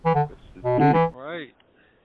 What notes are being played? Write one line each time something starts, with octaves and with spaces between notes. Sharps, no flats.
E3
D3
B2
D3
E3